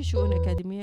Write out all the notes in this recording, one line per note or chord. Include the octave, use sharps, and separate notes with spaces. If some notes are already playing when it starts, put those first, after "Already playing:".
Already playing: E2
B4
E3